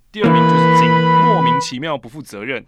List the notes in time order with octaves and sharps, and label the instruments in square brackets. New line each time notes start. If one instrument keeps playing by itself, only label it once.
[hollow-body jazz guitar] E3 A#3 [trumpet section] B4 B5